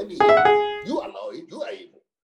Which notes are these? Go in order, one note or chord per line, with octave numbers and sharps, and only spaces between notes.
G#4
E5
F#5
G#4